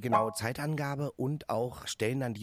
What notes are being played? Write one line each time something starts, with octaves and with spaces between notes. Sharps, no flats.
E5 G#5 C6 C#6